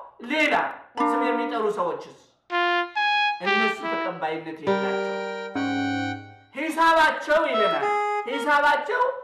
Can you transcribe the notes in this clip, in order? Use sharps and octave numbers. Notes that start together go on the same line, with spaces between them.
A#3 D4 B5
F4
G#5
G4
E4
G3 A#4 G5
G#2 C#4 F#5 G5
E5
G#4
A#4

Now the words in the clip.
ሌላ ስም የሚጠሩ ሰዎችስ እነሱ ተቀባይነት የላቸውም። ሂሳባቸው ይለናል። ሂሳባቸው